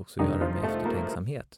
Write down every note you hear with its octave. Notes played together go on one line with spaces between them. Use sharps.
F2 C3 D#3 G3 D4 D#4
F3 F4
A3 A4
A#3 A#4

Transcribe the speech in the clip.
också göra det med eftertänksamhet.